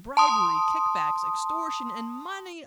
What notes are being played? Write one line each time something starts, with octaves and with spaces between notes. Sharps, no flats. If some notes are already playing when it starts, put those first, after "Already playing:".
A5 C6 D#6